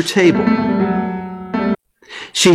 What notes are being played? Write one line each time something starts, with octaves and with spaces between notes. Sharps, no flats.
G3
A3
A3
A3
G3
F#3
A3
G3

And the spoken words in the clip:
table. She